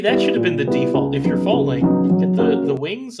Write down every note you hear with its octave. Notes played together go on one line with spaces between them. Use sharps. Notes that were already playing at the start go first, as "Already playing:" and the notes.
G3 B3 E4
A#2
G3 B3 E4
C#2
C#3 F#3 B3 D#4
C#2
C#3 F#3 B3 D#4
F#3
A#3 C#4 F#4 A#4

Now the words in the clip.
that should have been the default. If you're falling, get the the wings.